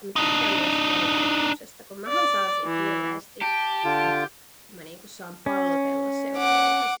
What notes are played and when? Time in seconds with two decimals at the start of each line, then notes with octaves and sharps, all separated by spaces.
0.16 D4 D#4
2.08 D5
2.66 E3
3.42 G4 A5
3.84 D3 F4
5.46 C#4
6.38 F#5 D6